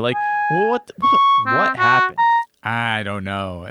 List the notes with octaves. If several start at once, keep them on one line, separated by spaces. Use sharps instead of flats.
G#5
C#6
C4
F#4
A#5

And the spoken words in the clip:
Like what? What? What happened? I don't know.